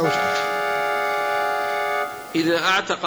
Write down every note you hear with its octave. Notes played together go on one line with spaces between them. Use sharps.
G#4 D5 F5 F#5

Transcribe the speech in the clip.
وسعه إذا أعتق